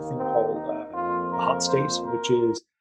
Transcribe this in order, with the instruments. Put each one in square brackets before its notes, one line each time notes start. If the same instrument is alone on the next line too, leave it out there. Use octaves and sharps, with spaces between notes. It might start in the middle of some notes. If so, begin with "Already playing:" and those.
Already playing: [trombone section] D#2 D#3 A#3
C4
D#4
F2 F3 A#3 F4
A#4
C5
A#4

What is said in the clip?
thing called uh, a hot state, which is